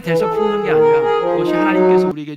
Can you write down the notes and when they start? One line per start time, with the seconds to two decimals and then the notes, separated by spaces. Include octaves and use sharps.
0.02 E3
0.20 A4
0.35 G#4
0.62 D#3
0.79 A#4
1.02 G#4
1.19 F3
1.45 D#4
1.70 F#3